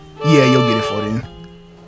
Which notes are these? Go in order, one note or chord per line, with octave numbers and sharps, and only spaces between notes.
A4 D5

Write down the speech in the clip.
Yeah, you'll get it for then.